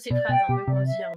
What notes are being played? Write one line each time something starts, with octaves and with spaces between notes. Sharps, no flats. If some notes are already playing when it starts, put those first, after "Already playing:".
B2 D5
B2 G5
B2 G4
C3 D5
E5